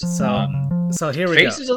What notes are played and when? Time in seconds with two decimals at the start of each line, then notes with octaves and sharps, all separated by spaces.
0.03 F3
0.20 G#3
0.37 C#3
0.54 C#3
0.71 F3